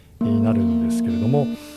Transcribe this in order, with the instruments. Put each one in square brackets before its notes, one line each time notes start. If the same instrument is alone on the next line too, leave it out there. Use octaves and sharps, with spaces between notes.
[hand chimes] A#3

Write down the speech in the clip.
なるんですけれども、